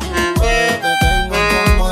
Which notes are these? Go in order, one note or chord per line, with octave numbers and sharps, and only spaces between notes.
F3
A#3
G5
G#3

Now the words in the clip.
cuando yo te tengo como